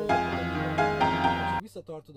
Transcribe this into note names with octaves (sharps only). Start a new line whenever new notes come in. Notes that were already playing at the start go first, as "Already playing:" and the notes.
Already playing: G#3
F2 F5 G#5
F2
D#3
G#3 F5 G#5
F2 G5 A#5
F2 G5 A#5